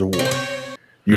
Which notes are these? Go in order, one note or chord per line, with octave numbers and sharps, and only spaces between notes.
C#5
C4
C5
C#5